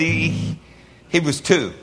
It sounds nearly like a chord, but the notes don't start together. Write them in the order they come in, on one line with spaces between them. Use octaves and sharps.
G#2 B3 F#3 D#3